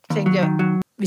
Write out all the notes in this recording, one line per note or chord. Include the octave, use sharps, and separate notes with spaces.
D#2
F#3
D#3
F#3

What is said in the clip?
tænkte jeg, vi